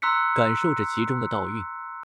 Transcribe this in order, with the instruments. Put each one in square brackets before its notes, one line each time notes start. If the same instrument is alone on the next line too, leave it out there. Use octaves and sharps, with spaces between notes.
[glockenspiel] A#5 C6 E6 F#6 B6 C#7